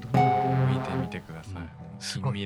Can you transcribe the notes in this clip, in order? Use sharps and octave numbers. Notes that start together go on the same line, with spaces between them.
C3 G#3 F#5